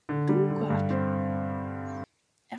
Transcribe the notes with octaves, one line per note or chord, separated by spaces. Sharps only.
D3
G3
D3
G2
C4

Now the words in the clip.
du Gott. Er